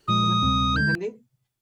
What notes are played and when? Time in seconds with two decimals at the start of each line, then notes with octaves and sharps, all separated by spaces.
0.08 A#2 F3 G#3 D#6
0.43 D2 C3 G3 C4
0.76 D3 G#3 G6